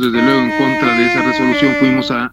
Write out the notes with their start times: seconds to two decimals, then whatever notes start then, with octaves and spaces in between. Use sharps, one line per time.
0.15 D#4
0.49 D#4
0.84 F4
1.18 D#4
1.52 D4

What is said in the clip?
desde luego, en contra de esa resolución fuimos a,